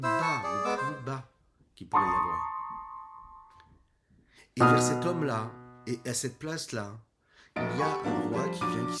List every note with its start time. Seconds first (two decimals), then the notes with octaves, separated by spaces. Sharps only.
0.03 E4 C5 E6
0.22 A5 C#6
0.43 G#4 D5
0.65 G#3 B3 D6 E6
0.77 C5
1.93 A5 A#5 C6 C#6 D#6 A6
4.60 B2 D#6 F6
7.56 F1 F#2 A3 D#5 A6 D7
7.78 G4 A4 F#5 G#5 B5 C#6
8.04 D#3 F3 F#3 A#3 B3 D4
8.32 F2 G3 C5
8.61 A#1 F#3 D4 D6 D#7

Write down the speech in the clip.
bas, le plus bas qu'il pourrait y avoir. Et vers cet homme-là, et à cette place-là, il y a un roi qui vient, qui